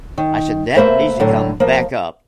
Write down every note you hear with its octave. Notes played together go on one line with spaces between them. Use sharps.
D#3
A3 A#3 B4 C5 E5
A2 D3 F#3
F3 A#3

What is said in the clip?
I said that needs to come back up.